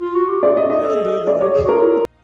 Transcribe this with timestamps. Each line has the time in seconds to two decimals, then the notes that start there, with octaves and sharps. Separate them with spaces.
0.01 F4
0.15 F#4
0.28 G4
0.42 G#4 D5
0.57 D#5
0.70 D#5
0.81 A4
0.93 G#4
1.03 A4
1.26 G#4 D5
1.41 G4 C#5
1.55 G#4
1.64 F#4
1.69 F4 A#4
1.83 E4